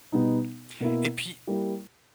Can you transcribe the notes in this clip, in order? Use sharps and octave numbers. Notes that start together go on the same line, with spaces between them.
B2 G3 B3 D#4
B2 A#3 E4
G3 A#3 E4